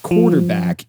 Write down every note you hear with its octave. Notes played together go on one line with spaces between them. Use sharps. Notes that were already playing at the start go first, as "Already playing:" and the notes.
F3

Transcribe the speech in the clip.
quarterback